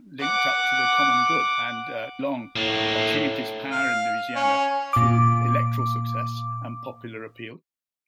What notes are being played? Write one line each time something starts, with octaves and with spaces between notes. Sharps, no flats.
F#5 D6
A2 A#3 D4
F5
C#4
A#2 D6